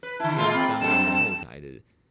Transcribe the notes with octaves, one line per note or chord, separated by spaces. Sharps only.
B4
D3 E4 A5
G#3 A#3 F4 C6
C4 B5
F#2 A4 E7